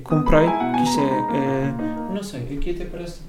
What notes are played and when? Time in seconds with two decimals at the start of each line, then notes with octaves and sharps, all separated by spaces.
0.09 B3 D#6
0.26 G#3 B5
0.35 A#5
0.44 E4 G#5
0.60 B2 F#5
0.74 B3 G#5
0.86 A#5
0.94 G#3 B5
1.11 D#4 A#5
1.28 A#3
1.46 A#2
1.62 A#2
1.79 D#4
1.96 A#3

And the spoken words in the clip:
Comprei, que isto é. Uh, não sei, aqui até parece.